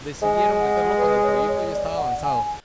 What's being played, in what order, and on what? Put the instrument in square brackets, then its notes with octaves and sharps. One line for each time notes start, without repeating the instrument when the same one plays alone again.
[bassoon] G#3 [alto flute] G#5
[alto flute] F#5
B4
C#5
C#5
D5
F#5
G#5